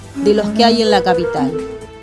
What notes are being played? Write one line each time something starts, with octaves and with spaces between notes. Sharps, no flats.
C#4
G#3
A3
B4
B4
A#4
C4
A4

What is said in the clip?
de los que hay en la capital.